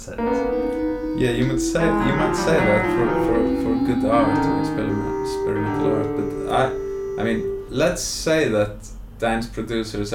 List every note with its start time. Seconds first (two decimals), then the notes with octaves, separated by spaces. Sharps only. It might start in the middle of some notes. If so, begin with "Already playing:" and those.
0.18 A#3
0.26 B3 C#4
0.52 D#4
0.78 D#4
1.04 D#4
1.42 E4
1.80 G#3 E4
2.00 F#3
2.06 G4
2.19 F3 F#4
2.33 G4
2.38 G3
2.58 F#3 D#4
2.83 F3 F4
3.04 D#3
3.09 E3 F#4
3.34 C4
3.49 C#4
3.61 C4
3.75 C#4
3.86 C4
4.12 D#3 C#4
4.19 D3
4.27 D#3
4.89 G4
5.56 D#3
5.66 D3 G4
5.92 G#4
6.18 G4